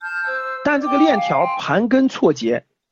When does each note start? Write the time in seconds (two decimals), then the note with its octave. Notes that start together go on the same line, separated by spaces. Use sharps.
0.01 A5 F6 G6
0.25 C5 E6
0.68 D5
0.84 G5 D6
1.14 F5 G#5
1.39 G5 G#5 C6